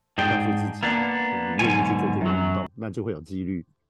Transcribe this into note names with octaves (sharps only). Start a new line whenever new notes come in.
G#2 D4 G#4 G5
A#3 B3 D4
G#2 B2 D3 F#3 C#5 G#5
F#2 F#3